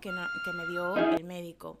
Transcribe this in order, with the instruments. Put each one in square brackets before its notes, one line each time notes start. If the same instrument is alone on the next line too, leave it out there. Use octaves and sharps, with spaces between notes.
[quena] F6
[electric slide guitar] D#4 E4 G#4